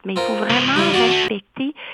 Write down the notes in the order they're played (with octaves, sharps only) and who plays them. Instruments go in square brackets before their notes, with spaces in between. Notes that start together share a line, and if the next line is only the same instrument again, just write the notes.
[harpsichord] C4 F4 A#4
[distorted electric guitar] C#2 F3
[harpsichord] G3 F4
[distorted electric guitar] E2 D5 [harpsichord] F#4
[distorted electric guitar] D3 A3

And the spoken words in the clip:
Mais il faut vraiment respecter